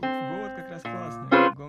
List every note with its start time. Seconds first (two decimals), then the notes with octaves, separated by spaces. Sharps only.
0.03 C4
0.85 A#2
1.31 C4 C#4 F4 G#4 B4 C5